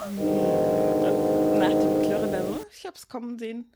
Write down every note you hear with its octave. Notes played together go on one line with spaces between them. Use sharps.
B1 G#2 D3 D#3